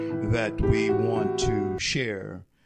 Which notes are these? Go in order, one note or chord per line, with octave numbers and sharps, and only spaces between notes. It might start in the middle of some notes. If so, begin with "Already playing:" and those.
Already playing: A2 E3 B4
A2 E3
A2 E3 G4
F#4
A2 E3 F#4
F#4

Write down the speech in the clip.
that we want to share